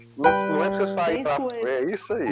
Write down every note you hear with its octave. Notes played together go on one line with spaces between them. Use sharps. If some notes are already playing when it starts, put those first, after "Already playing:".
G3 B4 G5 B5